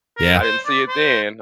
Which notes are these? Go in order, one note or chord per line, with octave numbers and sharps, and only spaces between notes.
A#4
C5
D5
C5